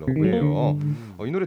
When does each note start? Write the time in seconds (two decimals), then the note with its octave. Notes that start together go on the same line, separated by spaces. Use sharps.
0.08 C3
0.16 D#3
0.24 F#3
0.33 A#3
0.41 D3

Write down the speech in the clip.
Love예요. 음. 어, 이 노래